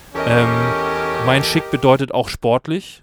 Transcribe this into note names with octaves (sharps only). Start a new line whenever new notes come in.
E2 C#4 G4 A4 A#4 D#5 G#5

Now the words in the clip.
ähm, mein Schick bedeutet auch sportlich.